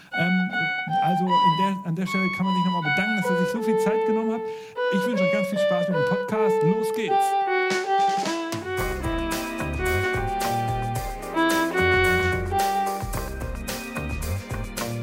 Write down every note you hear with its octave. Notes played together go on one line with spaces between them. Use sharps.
F#5
F#5
G5
B5
C#6
B5
F#5
B4
A4
B4
C#5
D5
B4
A4
G4
F#4
G4
E4
F#4
E4
F#4
G4
E4
F#4
G4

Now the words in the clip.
Ähm, also der, an der Stelle kann man sich nochmal bedanken, dass er sich so viel Zeit genommen hat. Ich wünsche euch ganz viel Spaß mit dem Podcast. Los geht's!